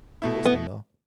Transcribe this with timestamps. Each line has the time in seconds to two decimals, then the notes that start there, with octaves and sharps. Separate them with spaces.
0.22 B2 A3 E4
0.46 B3